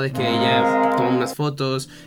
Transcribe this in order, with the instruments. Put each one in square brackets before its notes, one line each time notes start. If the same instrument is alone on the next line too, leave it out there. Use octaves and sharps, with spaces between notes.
[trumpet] G#3 [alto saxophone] C4 [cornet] A#4 [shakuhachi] F5